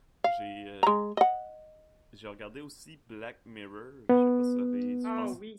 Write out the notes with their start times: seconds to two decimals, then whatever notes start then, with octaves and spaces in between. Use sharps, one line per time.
0.24 F5
0.83 G#3 A#5
1.17 D#5 F#5
4.09 B3